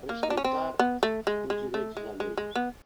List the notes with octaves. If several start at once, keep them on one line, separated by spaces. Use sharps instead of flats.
A#3
D#4
D4
C#4
C4
B3
A3
G#3
G#3
A3
G#3
G#3
G#3
B3